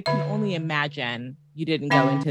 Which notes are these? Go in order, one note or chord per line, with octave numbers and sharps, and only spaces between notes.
D3 E5
D3 C#4 E5 G5 B5 D6